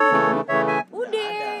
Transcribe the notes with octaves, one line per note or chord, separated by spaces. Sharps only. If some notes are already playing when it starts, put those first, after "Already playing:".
Already playing: A4 C#5
C#3 E3 A3
C#3 E3 A3 C#5 E5
E5 G#5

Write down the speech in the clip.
2006. Udah, Udah ada,